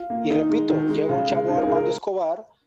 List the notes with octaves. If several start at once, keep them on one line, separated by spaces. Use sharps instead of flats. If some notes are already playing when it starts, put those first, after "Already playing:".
Already playing: F4
A#3
D#3 D#4
G#3
D#3
G#3
C#3
G#3
C#3 D#4
A#4
G#4
G#3
A#4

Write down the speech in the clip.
Y repito, llega un chavo Armando Escobar,